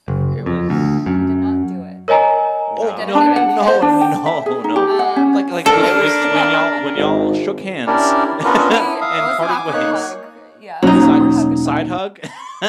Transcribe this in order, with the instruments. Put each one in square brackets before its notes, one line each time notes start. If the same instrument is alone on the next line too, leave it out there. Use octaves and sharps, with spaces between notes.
[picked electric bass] F#1
F2
D2
F#2
[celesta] A#4 C#5 D#5 G#5 A#5
[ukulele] D4
F#5
C5
D4
G5
E5
G#4
D#4
G4
F#5
C#4
[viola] D4 [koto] A4 [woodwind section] A#4
[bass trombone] G#1
[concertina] C#4 D4 E4 G4 A#4 D5
B3 C#4 D4 F4 A#4 B4
E4
E5 F5 D#6
G#5 D6
A#3 D#4 C#5 F#6
[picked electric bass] E1 A#3 C#4 [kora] F#3 D#4